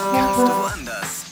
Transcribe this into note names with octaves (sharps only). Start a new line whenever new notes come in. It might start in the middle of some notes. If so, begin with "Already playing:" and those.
Already playing: G3
C4
B3